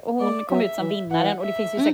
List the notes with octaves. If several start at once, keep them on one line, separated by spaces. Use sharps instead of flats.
G#3 D5
F#3 E5
E3
E3 F#5
E5